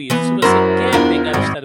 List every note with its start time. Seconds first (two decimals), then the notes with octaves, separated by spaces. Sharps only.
0.10 E3 B3
0.42 F#2 F#3 E4 A#4 C5
0.93 E2 D4 E4 F4 A#4
1.33 G#1 G#2 G3